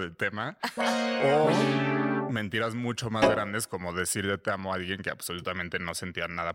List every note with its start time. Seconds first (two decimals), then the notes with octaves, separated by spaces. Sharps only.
0.77 A#3 C5 C#5 D#5 F#5
1.43 C#3 A3 C#4 D4 G4
3.22 C#4 E4 F#4 C5 D#5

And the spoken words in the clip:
del tema. O mentiras mucho más grandes como decirle te amo a alguien que absolutamente no sentía nada